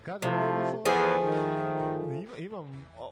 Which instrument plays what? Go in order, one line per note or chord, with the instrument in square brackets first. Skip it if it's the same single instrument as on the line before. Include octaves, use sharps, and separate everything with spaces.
[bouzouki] C3 [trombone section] F3 A3 E4
[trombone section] E2 [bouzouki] F3 A3 G#4
[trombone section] D#3